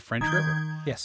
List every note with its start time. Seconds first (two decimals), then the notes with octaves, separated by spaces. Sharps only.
0.21 D#3 G#6
0.27 G6
0.32 G#6